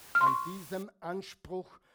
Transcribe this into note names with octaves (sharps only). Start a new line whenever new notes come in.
F6
C6
C#6